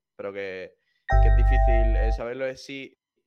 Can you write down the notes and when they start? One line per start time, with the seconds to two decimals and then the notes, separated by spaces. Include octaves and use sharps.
1.09 G1 E5 G5 A#6